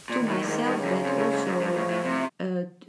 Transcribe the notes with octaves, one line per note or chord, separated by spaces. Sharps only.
A#2
D#3
A2
G2
G#2 D#3
G2
C#3
F#2
F2
A2
G#2
F#2
G2 F3
A2
A2
C3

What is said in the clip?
to myself, but also uh,